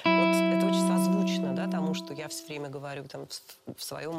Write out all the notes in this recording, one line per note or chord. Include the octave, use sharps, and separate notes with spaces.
F#3 E4